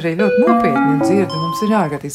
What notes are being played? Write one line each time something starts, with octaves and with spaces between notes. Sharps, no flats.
B4
A#3
C#4
A2
C6